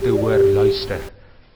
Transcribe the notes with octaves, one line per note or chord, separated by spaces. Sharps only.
G4
F#4
D5
G4